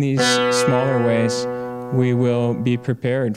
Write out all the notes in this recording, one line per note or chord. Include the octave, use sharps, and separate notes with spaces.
B2 B3